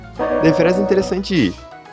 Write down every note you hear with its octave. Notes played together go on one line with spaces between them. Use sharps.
B3 D#4 C#5 D5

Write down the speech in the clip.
deveras interessante ir.